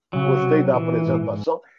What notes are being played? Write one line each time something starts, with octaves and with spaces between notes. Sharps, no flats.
C#3 F#3
C3
A#2 E3
G#2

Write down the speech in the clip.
Gostei da apresentação.